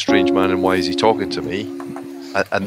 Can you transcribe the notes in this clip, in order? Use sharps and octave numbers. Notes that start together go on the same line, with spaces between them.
C#4 F4